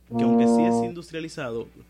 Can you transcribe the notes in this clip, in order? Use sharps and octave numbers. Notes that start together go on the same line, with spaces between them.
A#2 A#3